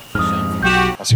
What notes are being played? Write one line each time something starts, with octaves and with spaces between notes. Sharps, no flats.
F2 G#2 D#6 F6
B1 F#3 F#4 G4 G6 E7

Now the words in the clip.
Fusión. Así